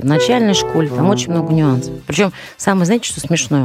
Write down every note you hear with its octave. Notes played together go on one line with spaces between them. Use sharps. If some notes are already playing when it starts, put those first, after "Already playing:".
B2 B4
B2 A4
B2
A2 E3
C3 E3 G4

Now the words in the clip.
В начальной школе там очень много нюансов. Причем самое, знаете, что смешное?